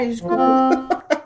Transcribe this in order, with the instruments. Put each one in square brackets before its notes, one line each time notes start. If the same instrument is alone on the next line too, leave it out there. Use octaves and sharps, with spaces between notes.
[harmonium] F3
F4
C4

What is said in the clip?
es